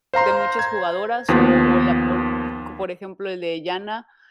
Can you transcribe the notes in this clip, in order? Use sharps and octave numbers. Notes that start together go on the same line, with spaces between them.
C5 F5 A#5 C6
G#6
D#2 F3 B3